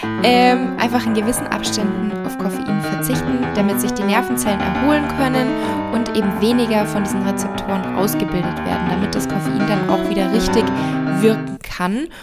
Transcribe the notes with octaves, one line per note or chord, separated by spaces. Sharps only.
A2
F#3
F#3
C4
F#3
A2
A2
A1
A1
A1
A2
A2
F#3
F#3
F#3
C4
F#3
C4
D#3
D#3
D#3
E2
C3
E2
G3
B2
B3
G3
F#4
B2
D#2
D#2
D#2
D#2
D#2
D#3
A3
D#4
G2
D#4
A3
A3
D#2
D#2
D#2
A3
D#3
D#2
B2
G3
B1
B1
B1
B2
D#3
D#4
D#3
D#2
D#2
D#2
E2
E2
C3
D#3
C3
D#3
F#3
E4
E4
C4
F#3
G2
C3
D#3
C3
D#3
C3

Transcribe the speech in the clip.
ähm, einfach in gewissen Abständen auf Koffein verzichten, damit sich die Nervenzellen erholen können und eben weniger von diesen Rezeptoren ausgebildet werden, damit das Koffein dann auch wieder richtig wirken kann